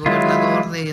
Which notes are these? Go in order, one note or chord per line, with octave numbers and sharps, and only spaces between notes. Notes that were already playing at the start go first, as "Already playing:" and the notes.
F#3 G#3 E4 F4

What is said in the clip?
gobernador de